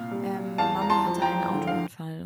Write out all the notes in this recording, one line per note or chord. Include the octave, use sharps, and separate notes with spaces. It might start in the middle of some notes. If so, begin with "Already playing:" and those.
Already playing: C2 A#2 F5
G3
E2 F5 A5
A#5
A5 C6
F3
G5 A#5
D3
F5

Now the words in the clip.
ähm, Mami hatte einen Autounfall.